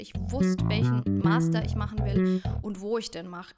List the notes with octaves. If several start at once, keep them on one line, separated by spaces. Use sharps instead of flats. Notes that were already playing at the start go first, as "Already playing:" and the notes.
F1
F#3
A1
B2
G2
E3
E1
B1
F#3
D1